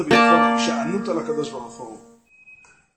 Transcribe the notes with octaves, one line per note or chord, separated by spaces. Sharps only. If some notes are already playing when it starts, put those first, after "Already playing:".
A#3 D5 A5